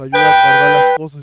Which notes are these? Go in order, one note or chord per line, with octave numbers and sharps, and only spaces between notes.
B4 G5